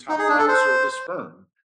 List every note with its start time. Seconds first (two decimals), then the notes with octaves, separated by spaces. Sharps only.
0.09 D#4
0.19 G#4
0.29 D4
0.38 A4
0.48 C5